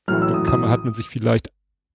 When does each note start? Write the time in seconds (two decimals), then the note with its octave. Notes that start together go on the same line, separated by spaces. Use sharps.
0.08 A1 A2 F#3 F6
0.22 E6
0.34 D#6
0.47 D#6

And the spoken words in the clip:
dann kann man, hat man sich vielleicht